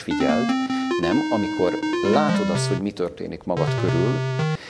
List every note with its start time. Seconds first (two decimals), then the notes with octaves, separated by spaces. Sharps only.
0.11 D4
0.20 C4
0.29 A#3
0.49 C4
0.69 C4
0.91 F4
1.03 F4
1.12 D#4
1.83 D#4
1.93 F4
2.05 G3
2.13 G#3
2.29 F3
2.34 G3
2.55 C3
3.57 D3
3.67 C3
3.78 A#2
3.88 C3
4.39 D#3